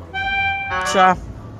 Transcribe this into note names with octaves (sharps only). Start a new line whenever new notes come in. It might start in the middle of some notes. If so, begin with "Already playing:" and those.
G5
F#3 F#4
D5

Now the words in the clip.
Tja,